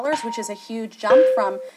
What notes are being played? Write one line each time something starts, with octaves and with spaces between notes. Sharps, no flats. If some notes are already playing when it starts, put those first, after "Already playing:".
A#5
C5